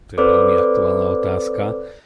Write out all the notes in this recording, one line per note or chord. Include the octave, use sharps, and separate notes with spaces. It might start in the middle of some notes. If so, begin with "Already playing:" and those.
C4 A4 B4 C5 D5 D6